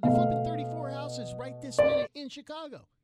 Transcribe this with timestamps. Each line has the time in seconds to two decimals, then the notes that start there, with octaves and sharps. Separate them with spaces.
0.03 B2 A3 F5
1.79 D5